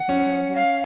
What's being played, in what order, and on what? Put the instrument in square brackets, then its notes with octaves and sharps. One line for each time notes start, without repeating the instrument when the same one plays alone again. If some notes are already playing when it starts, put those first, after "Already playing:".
Already playing: [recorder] F#5
[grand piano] C#4
[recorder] F5